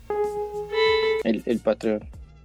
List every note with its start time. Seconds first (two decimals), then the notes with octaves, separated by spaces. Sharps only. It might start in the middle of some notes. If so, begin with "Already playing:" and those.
0.10 G#4
0.71 A4 B5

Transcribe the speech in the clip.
El, el Patreon.